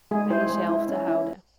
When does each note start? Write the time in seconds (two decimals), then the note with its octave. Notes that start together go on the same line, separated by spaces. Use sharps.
0.11 G#3 G#4
0.30 E4 C5
0.50 G#3
0.69 E4
0.89 C#4
1.08 E4